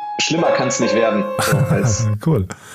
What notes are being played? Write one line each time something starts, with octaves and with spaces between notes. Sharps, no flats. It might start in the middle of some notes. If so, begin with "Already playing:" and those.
Already playing: G#5
C5
C#5
C5